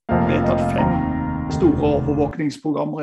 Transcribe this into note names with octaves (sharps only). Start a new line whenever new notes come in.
F1 F2 F3 A#3 F5
F5
D#5
F5
D#2 D#3 C4 F5 A#5
F1 D#2 D#3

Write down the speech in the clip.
vedtatt fem store overvåkningsprogrammer